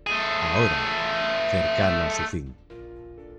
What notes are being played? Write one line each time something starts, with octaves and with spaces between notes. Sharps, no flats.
A3 G#4